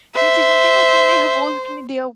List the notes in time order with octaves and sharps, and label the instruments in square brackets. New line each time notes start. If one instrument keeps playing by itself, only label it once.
[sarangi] C5 [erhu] E5